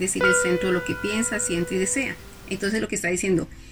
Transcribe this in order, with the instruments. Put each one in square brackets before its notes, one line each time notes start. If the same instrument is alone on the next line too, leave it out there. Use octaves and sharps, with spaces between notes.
[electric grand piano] B4 F6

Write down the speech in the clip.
decir, el centro de lo que piensa, siente y desea. Entonces lo que está diciendo,